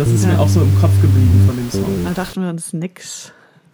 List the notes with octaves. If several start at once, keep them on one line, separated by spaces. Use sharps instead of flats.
A#2
G#2
G2
F2
G2
G2
G2
F2